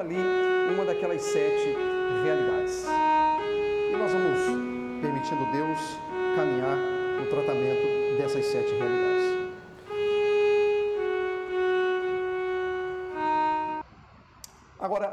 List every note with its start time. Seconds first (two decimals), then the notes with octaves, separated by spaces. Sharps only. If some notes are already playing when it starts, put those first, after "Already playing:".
0.15 F#4
0.69 G#4
1.24 G#4
1.78 F#4
2.85 D#4
3.40 G#4
3.94 F#4
4.47 B3
5.02 D#4
6.10 F#4
6.64 F#4
7.18 G#4
8.27 G#4
8.81 F#4
9.89 G#4
10.96 F#4
11.50 F#4
12.05 F#4
13.13 D#4